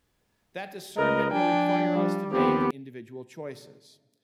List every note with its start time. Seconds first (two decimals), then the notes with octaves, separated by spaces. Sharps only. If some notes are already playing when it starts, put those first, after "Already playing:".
0.97 C#2 A#4 B4 D#5
1.32 F3 D4 G5 G#5
1.95 G3
2.32 D#2 F3 B3 C4 G4